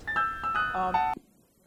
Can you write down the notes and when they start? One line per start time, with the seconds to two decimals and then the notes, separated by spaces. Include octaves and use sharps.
0.07 A6
0.16 E6 G6
0.44 E6
0.55 D#6 F#6
0.94 F#5 A5